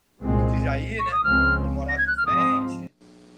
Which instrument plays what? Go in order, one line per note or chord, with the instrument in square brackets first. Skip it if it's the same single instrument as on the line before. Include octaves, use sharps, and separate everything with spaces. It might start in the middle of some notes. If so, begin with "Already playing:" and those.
[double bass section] C2 A#2 G#3 C4
[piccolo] C#6
D#6
[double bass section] C#2 C#3 F3 C4 [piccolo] F6
[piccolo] A#6
G#6
F#6
F6
[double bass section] G#2 F3 C4 [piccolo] D#6